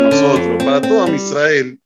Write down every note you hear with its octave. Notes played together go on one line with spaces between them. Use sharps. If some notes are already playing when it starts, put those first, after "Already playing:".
Already playing: C#4
D3
F2
C4
C4
G3